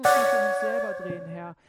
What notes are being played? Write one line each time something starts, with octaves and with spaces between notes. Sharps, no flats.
C#5 D5 F#5